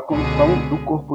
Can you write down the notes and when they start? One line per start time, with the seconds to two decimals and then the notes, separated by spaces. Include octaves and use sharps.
0.12 C#2 B2 D3 G#4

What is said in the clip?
condição do corpo